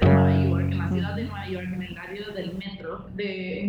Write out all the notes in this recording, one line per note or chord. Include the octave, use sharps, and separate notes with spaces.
F#2 C#3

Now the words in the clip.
en Nueva York, en la ciudad de Nueva York, en el área del metro, de